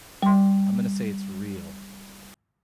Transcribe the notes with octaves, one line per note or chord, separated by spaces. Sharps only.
G3 C6